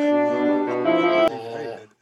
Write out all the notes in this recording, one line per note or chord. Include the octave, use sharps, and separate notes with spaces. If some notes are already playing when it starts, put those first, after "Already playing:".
Already playing: D4
B2
B2
G3
B2
F3 E4
F3